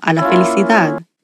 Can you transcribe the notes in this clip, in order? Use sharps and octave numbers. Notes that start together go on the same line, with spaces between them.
A#3 C#4 E4 F4